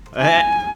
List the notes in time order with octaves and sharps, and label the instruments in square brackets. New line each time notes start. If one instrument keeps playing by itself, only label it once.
[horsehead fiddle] G#5